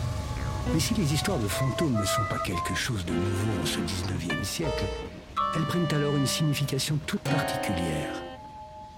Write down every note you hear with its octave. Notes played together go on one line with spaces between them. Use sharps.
C2
B3
F#5
E5 C6
E5 D#6 E6
F5 C6
A3 C4 F4
D5
A#1 A4 A#4 D#5
G3 D5 C#6 D6 E6
C#3 F3 A3 C4 C#4 D#4 C#5 F#5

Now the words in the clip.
Mais si les histoires de fantômes ne sont pas quelque chose de nouveau en ce 19e siècle, elles prennent alors une signification toute particulière.